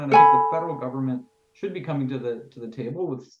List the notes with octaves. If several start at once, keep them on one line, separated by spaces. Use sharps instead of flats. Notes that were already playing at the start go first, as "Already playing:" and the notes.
A4 G#5 B5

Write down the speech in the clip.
And I think the federal government should be coming to the to the table with